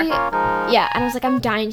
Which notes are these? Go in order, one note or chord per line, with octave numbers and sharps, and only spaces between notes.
A#3 C#4 F4 A#4 C#5 F5
F3 G#3 D#4 A#4
G#5 A#5
C#5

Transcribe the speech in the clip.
I- yeah, and I was like, I'm dying